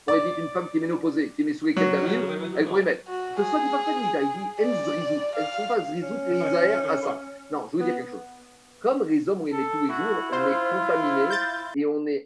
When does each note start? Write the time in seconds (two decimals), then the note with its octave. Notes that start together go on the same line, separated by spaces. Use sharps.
0.08 D5
1.76 F#3
3.08 F#4
3.40 G#4
4.61 D5
5.36 F5
6.02 C#4
7.80 B3
9.53 A4
9.89 E4 F#4
10.32 F4 C5
11.30 G6 A6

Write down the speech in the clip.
On pourrait dire qu'une femme qui est ménopausée, qui est sous les quêtes d'amine, elle pourrait mettre. De soit, il ne parle pas de Nida, il dit En Zrizout. Elles ne sont pas Zrizout et n'importe à ça. Non, je veux vous dire quelque chose. Comme les hommes, on les met tous les jours, on est contaminé et on est